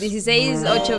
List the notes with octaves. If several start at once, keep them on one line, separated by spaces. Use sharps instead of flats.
D#3
F3 G3 A#3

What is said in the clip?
16, 8